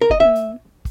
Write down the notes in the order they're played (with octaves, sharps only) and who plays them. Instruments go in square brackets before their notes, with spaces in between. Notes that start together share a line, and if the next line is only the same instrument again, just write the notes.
[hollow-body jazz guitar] A#4
D#5
E5